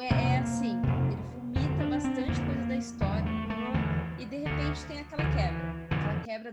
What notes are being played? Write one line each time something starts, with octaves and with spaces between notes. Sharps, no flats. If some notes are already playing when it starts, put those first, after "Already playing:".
F2 C3 A#3
F2 C3
F2 D3 C4
D4
C4
F2 D3 A#3
E2 D3 G3
A3
A3
E2 D3 E3
D2 D3
D2 D3 E3
F2 D3 E3